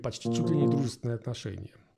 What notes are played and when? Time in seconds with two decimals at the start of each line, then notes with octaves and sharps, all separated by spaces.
0.25 A#2
0.44 F3
0.61 A#2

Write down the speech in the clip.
почти чуть ли не дружественные отношения.